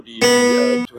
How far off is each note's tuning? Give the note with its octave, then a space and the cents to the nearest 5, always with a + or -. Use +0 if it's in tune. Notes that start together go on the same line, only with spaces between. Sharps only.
B3 -15